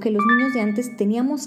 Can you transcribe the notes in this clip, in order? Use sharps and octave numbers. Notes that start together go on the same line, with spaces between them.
D6
A6
C#7